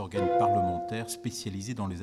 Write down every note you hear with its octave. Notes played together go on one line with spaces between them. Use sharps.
F4 B4